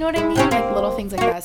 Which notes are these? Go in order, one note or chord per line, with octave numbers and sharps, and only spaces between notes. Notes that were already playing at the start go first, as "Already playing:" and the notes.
G#3 E4
C3 C4 C#4
A#3 C4
A#3 F#4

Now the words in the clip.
know what i mean? Like little things like that.